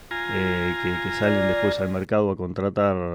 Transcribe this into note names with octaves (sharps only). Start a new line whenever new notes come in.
F4 G#5 A#5
D5